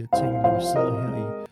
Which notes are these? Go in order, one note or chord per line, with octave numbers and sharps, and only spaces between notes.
C2 C5 F5
F3 C5 F5
C3 A#4 D#5
G#3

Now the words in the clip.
her ting, når vi sidder her i